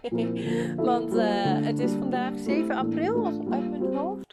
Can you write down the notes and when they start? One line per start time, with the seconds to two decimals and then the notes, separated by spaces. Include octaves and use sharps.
0.11 A#2 F3 C4 E4 A#4
0.45 D3 F3 A#3 F4
0.78 A#3 E4 A4 E5
1.11 G3 A#3 F4 C5
1.45 D3 A3 D4
1.79 G3 A#3 D4
2.12 G3 A#3 D4
2.46 A3 C4 E4 G4
2.79 A2 E3 A#3 D4
3.13 A3 D4 F4 A4
3.46 G3 A#3 F4
3.80 G3 C4 G4